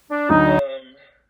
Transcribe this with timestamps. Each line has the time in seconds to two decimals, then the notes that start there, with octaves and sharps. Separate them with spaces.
0.10 D4
0.29 D2 D3 F#3 D#4